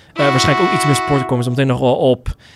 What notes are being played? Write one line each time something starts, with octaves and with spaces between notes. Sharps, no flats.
E4 F#4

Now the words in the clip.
Eh, waarschijnlijk ook iets meer sporten komen ze meteen nog wel op.